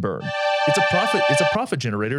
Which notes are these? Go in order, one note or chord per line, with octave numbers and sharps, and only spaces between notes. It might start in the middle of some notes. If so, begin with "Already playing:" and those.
D5 G5 A5